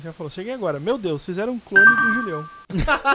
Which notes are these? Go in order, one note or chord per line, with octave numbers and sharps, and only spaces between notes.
G6
D6
D6